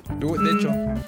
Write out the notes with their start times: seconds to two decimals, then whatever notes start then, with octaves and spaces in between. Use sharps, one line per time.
0.09 G1 D4
0.37 G3 E6
0.67 E5
0.86 C2 C3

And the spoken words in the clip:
De hecho, Mm.